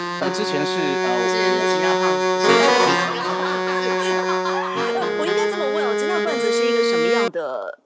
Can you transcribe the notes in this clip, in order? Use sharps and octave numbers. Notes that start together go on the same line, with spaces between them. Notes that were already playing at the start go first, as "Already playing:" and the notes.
Already playing: F3
C#3 F#3
G#3
C#3 F#3 A#3
C#4
B3
F#3
C#3 F3
F#3
C#3 F#3 A#3
F3 G#3
F3 G#3
G#3
A#3